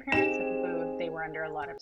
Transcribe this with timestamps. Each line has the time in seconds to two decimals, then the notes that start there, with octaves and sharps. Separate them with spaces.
0.12 C4 D#4 G4 G#4 E7